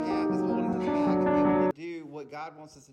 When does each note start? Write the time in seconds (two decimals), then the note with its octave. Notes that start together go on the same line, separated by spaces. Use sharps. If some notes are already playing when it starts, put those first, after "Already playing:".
Already playing: A#3 D#4
0.10 G4
0.29 F#3
0.49 A#3
0.68 F#3
0.87 D4
1.07 F#3
1.26 D4
1.45 F#3